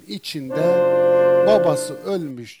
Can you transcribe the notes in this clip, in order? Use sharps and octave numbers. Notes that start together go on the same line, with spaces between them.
F#1 D4 F4 C5